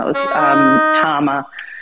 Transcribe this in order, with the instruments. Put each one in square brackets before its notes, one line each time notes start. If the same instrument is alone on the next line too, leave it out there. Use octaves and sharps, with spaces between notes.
[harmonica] C#4
C#4
D#4
D#4